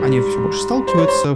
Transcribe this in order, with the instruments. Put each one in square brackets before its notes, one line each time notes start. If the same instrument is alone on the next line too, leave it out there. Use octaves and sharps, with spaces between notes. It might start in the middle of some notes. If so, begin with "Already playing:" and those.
Already playing: [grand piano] G#2 G3
C5
C#5
C5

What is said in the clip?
они все больше сталкиваются,